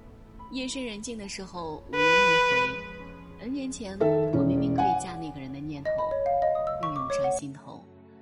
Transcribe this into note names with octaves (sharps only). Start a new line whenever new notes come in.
B4
D#3 A4 E5
E1 C#4
F#5 G#5
D#5
B5
C#5
F5
D#5
D#6
E6
C#6
D6
C#5
F#5